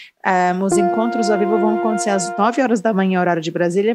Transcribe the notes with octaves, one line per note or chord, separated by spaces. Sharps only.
F4 A#4 F5